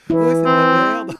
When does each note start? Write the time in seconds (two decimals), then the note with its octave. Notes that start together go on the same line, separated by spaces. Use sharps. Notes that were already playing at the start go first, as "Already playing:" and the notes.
0.10 E3 E4
0.45 C4